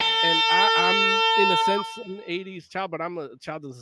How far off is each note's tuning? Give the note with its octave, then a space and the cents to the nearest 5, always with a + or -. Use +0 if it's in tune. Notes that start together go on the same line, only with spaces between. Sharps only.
A4 +40